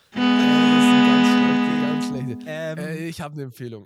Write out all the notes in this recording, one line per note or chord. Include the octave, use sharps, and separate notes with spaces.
G#3 B3